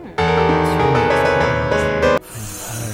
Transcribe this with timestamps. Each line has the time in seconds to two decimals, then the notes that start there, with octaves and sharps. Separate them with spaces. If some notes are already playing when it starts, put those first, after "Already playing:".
0.18 E2 A4
0.28 A#4
0.37 G4 A4
0.49 D#3
0.79 E2 G#4 A#4
0.95 A4 B4
1.10 C3 B4 C#5
1.25 B4 C#5
1.40 D#2 B4 C#5
1.71 G#3 B4 C#5
2.02 B3 C5 D5